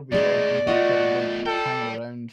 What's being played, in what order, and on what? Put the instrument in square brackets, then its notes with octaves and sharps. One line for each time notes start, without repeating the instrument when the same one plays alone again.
[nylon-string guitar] G#3 C#4 [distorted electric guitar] A3 D#4 [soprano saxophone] D5
[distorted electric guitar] A3 B3 [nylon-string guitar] F4 D#5 [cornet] F#4
[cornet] A4 [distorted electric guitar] D5 G5